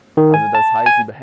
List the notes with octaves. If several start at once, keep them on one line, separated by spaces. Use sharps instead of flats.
D#3
G#5
A5
G#5